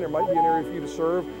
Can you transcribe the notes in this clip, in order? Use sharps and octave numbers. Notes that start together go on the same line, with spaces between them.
A5
C#5
G#5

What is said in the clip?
There might be an area for you to serve.